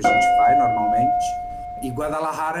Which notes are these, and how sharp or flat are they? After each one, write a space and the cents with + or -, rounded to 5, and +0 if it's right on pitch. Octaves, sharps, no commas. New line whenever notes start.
F5 +40